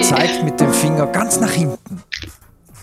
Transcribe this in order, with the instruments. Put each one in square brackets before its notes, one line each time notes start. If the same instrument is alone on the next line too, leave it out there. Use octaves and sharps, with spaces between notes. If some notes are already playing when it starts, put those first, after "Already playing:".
Already playing: [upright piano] F#3 B3 F4
F3 A#3 C#4 F4
C#3 F#3 C#4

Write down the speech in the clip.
äh, zeigt mit dem Finger ganz nach hinten.